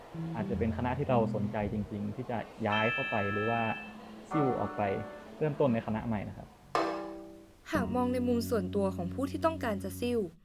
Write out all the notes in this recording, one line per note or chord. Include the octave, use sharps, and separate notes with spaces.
E3
D#3 G3
F2 A3
B2 G#3
F1 C2
E6 G#6 A6 D7 E7 G7
F#3 D4 A4
E3 G3
F#2 F#3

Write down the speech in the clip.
อาจจะเป็นคณะที่เราสนใจจริง ๆ ที่จะย้ายเข้าไปหรือว่าซิ่วออกไปเริ่มต้นในคณะใหม่นะครับหากมองในมุมส่วนตัวของผู้ที่ต้องการจะซิ่ว